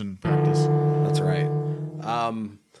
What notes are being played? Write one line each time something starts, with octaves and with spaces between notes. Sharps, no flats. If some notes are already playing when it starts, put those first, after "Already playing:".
D3 D#3 F3